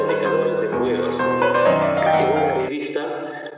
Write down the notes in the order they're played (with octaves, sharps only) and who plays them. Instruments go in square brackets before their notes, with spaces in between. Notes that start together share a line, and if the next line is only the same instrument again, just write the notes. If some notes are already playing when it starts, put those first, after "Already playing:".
Already playing: [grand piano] G2 D#3 C5 C#5
B4
G2 D#3 C5
E2 B2
E2 B2 C5
C5
B4 C#5
C5 D5
F#2 D#3 C#5 D#5
D5 E5
D#5 F5
G5
D#3 E5 F#5
F#2
F5 G5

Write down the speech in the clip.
indicadores de pruebas. Según la revista,